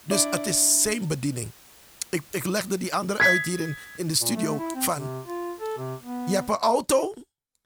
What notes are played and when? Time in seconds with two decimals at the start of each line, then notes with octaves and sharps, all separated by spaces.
0.11 D4 E4 D5
3.20 G#6 B6
4.21 A#2
4.35 A3
4.59 E4
4.75 C4
4.94 C3
5.26 F4
5.59 A4
5.78 C3
6.02 B3